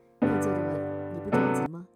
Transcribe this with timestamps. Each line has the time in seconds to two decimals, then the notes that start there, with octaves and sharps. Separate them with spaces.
0.22 G2 D3 G3 B3 D4
1.32 C3 F#3 B3 D4 A4